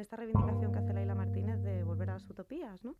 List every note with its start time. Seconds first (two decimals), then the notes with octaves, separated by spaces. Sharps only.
0.34 G2 A#3